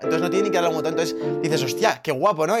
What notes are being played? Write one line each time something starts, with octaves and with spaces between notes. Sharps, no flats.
C4 E4 A4
C4 E4 A4
C4 E4 A4
C4 E4 A4
D3 F3 A#3
D3 F3 A#3